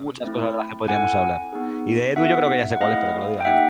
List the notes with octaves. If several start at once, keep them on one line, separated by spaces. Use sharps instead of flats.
A3 C4 E4
C4 E4 A4 F#5 G#5
B3 D#4 G#4
B3 D#4 F#4 A4 E5 F#5
F#5
A3 C4 E4 G#4 D#5 F5
G5
A#3 D#4 G4 E5 F#5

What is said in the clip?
Hay muchas cosas de las que podríamos hablar. Y de Edu yo creo que ya sé cuál es, pero que lo diga él.